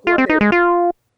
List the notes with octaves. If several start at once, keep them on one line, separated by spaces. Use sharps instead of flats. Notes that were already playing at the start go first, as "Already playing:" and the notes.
F4
C4
D#4
G#3
F4